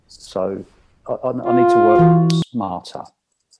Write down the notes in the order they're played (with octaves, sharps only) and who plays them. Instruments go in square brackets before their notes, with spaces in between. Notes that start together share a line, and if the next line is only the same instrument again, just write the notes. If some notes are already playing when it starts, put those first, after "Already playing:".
[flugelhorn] F4
[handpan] E3 F#4